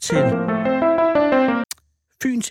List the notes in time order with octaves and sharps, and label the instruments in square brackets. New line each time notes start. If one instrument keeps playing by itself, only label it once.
[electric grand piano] A#4
A2 F3 C4 C5
A#3 A#4
A3 A4
C4 C5
E4 E5
E4 E5
D4 D5
C4 C5
A#3 A#4